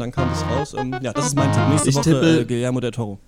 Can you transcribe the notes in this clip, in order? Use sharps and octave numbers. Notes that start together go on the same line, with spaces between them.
F2 D#3 F4
A#4
A#4
G#4
G#4
F#4
D4
B3
G#2 D#3 D#4
F4
D4
A#3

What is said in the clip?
dann kam das raus. Ähm, ja, das ist mein Tipp. Nächste ich Woche äh, Guillermo del Toro.